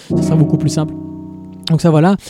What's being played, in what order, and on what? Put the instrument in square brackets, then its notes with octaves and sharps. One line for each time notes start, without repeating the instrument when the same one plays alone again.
[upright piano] F#2 D#3 F#3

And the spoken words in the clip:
ça sera beaucoup plus simple. Donc ça voilà.